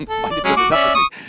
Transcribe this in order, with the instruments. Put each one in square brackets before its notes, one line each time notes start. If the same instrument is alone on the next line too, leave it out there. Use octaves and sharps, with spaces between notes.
[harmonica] A4
D5
F#3 G#3 C#4
F#4 D6
C#4 D5 E5
C#6 D#6